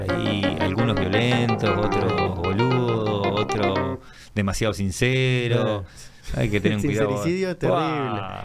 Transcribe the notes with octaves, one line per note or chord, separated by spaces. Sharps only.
F3 C#4
D#2 C#4
D#2 C#4
C#3 D#4
C#3 C4
D#2 C#4
G#1 C4
G#1 C4
G#1 G4
F3 G#4
G2
G4
G#1
G#4
A#1 G4
G#2
G#4
A#1
A#4
F3 G#4
A#1 G#4
A#1 G4
C2 F4
G#4
C2
G4
C2
F4
C3 D#4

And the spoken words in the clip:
ahí, algunos violentos, otros Sí. boludos, otros demasiado sinceros. Hay que tener un cuidado. Sincericidio es terrible.